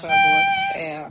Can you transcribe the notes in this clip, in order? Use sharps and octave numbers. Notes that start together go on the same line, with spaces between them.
G5